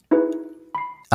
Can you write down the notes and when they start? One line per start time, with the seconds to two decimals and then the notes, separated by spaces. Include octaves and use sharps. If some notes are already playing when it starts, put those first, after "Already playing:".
0.11 D#4 E4 F#4 G#4 B4
0.75 B5 C7